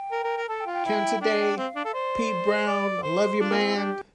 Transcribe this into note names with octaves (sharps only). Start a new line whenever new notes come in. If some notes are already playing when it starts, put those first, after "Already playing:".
Already playing: G5
A#4
A#4
A#4
A4 A5
G5
F4
G5
E4
D4 G5
G5
C4 F5
D4
A4
C5 D5
D5
C5
D4 F4
A#3 F4
C4
E4
D4 G4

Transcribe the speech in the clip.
Cancer Day. Pete Brown, I love you, man.